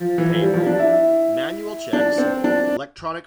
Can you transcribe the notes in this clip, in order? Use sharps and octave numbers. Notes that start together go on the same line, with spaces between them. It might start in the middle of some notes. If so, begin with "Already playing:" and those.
Already playing: F3
E3
F3
G3
F3
D4
E4
D4
C4
D4